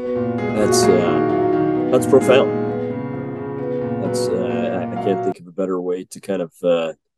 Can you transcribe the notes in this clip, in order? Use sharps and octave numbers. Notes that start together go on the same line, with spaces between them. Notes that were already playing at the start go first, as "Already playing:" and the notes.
Already playing: B3 F#4
A#2
G#3 G#4
G#4
A#2 F#4
F4
A#3 G#4
F#4
D#3
F#3 F4
D#3
B3
A#2
G#3 G#4
A#2
B3
C#3
F3
C#3
B3
A#2
F#3 B4
A#2
A#3
A#2
F#3 F5